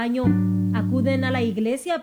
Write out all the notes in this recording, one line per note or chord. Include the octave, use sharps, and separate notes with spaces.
G#2 F#3 D4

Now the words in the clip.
año acuden a la iglesia